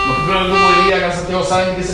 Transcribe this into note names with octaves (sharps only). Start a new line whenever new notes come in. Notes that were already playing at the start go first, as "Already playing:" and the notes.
Already playing: G4
G4